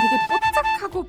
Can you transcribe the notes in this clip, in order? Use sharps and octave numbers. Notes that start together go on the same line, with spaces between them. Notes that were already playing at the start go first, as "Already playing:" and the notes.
Already playing: A5
A5
A5
A5
A5